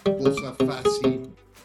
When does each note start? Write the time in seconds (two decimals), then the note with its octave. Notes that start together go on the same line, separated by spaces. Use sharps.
0.06 G3
0.26 C#3
0.38 D6
0.60 C3
0.85 G#4
1.04 C3